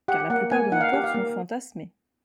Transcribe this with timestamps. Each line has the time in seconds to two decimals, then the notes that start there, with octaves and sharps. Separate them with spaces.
0.08 G4 F#5
0.30 A#3 F#5
0.51 A#3 G#5
0.72 D#4 F#5
0.81 F5
0.89 G4 F#5
1.04 F5
1.14 A#3